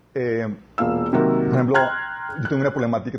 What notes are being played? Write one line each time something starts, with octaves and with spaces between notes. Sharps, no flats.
E1 A#2 F5 E6
C3 D#3 F#3 A#3 F#4 A#4
G5 A#5 C6 F6 F#6 G#6
F#6